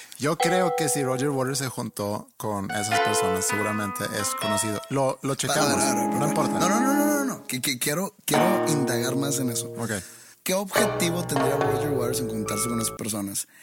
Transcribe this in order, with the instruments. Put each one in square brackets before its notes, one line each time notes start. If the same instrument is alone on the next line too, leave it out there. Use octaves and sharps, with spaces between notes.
[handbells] B4 F#5 G5
[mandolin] F#5
F4 G4 A4 B4
B3
C4
E5 A#5
[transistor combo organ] G#3 C#4 D4 E4 G#4
[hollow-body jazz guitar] A#2 F#5 [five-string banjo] D#3
[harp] B1 [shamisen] G#3 D5
[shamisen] D#3 A#3 [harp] A4
[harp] A1 [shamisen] F#3
[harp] D6 E6 C#7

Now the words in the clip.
Yo creo que si Roger Waters se juntó con esas personas, seguramente es conocido. Lo, lo checamos. Para, para, para, no importa. No, no, no, no, no, no. Que, que quiero, quiero indagar más en eso. Ok. ¿Qué objetivo tendría Roger Waters en juntarse con esas personas?